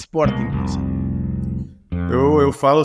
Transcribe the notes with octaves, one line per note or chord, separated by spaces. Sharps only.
C2 B2 G#3 A#3
F1 C2
F2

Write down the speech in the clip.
Sporting, Marcelo? Eu, eu falo